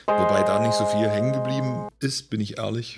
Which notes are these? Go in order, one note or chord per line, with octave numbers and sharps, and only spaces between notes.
G#3 C5